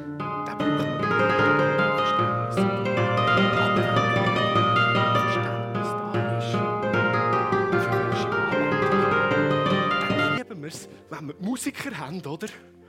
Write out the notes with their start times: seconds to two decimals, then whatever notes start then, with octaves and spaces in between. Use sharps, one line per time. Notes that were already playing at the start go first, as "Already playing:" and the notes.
Already playing: D3
0.20 G#3
0.60 D3 D#5
0.79 D#5
0.99 G#3 G#4
1.11 A#4
1.19 C5
1.29 G#4
1.39 D3 A#4
1.59 C5
1.78 G#3 F5
1.98 D#5
2.19 A#2
2.57 G3
2.85 C5
2.97 A#2 D5
3.17 D#5
3.27 F5
3.37 G3 D#5
3.53 D#5 F5
3.76 A#2 D#5
3.96 D5
4.16 G3 D5
4.26 D5
4.36 D#5
4.55 A#2 D#5
4.76 F5
4.95 G3 D#5
5.15 D5
5.35 A#2
5.75 G#3
6.14 A#2
6.54 G#3
6.82 C5
6.93 A#2 A#4
7.13 G#4
7.32 G#3 G4
7.52 G4
7.72 A#2 F4
7.92 G4
8.12 G#3 G4
8.32 A#4
8.51 D3 C5
8.72 G#4
8.82 G4
8.91 G3 G#4
9.02 C5
9.11 A#4
9.31 D3 C5
9.51 D#5
9.66 G3 D5 D#5
9.91 F5
10.10 D3 D#5
10.19 F5